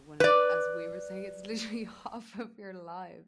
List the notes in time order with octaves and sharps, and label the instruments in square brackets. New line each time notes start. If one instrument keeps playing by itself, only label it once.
[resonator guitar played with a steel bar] B4 D5